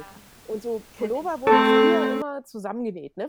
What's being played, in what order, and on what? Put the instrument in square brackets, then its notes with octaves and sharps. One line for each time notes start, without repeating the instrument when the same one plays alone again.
[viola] A3 C4 [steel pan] A4